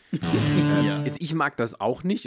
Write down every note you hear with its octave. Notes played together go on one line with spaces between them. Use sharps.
E2
A2
D3